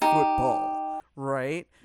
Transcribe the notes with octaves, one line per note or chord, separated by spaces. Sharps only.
D#4 G4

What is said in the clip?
football, right?